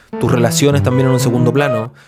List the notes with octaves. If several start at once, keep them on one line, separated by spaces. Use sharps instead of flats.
A3
E3
G2
B4
C3
D#3
D#5